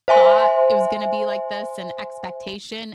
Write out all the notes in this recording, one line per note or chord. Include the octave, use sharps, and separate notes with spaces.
C5 E5 G#5 C6